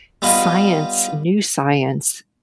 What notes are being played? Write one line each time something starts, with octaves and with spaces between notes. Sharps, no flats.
G3 B3 F4 B4 D#5